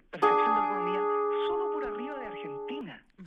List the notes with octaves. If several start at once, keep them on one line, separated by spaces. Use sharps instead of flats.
D4 G#4 G#5